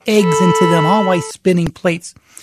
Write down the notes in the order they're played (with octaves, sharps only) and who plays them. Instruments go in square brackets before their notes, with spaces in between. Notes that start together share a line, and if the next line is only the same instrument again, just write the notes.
[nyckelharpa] A4 B5